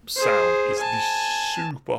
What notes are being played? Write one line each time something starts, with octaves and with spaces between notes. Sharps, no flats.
G#4 C5
G#5 A5